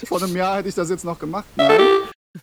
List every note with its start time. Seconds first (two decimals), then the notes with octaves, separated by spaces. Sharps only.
1.59 E5
1.69 A4
1.79 G4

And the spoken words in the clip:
Vor einem Jahr hätte ich das jetzt noch gemacht. Nein.